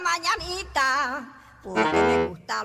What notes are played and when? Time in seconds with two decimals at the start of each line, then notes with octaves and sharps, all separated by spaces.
1.75 A2
1.83 D#3
1.91 E2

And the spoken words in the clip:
mañanita, porque me gusta